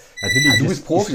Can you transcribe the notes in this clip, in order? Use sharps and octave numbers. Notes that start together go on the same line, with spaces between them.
B6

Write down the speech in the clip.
natürlich also du bist Profi.